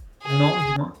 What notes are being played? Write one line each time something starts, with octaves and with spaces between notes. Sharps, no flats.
G#4